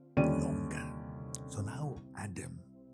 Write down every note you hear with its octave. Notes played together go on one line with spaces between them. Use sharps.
D#2 D3 G3 C#4 D5 D#7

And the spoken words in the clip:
longer? So now, Adam,